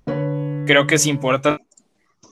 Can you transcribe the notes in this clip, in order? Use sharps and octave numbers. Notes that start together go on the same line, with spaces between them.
D3 B4 C#5